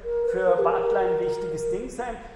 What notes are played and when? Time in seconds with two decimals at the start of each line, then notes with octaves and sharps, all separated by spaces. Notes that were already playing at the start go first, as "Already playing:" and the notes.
0.04 A#4
0.26 B4
0.48 A#4
0.59 G4
0.72 A#4